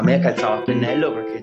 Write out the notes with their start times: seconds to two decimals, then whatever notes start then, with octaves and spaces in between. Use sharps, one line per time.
0.04 F3
0.37 F4 F#4 B4 C5 F#5
0.68 B2 A3 C4 F#4 G4 B4
0.86 E4 A4 C5 G5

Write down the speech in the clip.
me calzava a pennello perché